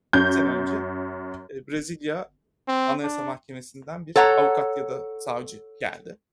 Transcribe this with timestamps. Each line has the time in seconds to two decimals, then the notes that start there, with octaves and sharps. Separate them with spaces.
0.13 F#2 G6
2.68 C4
3.03 D4
4.16 A4 C#5 F#5 A#5